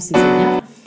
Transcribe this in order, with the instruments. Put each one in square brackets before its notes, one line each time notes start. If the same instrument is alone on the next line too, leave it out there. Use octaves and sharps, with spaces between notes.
[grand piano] F#3 B3 D4 F#4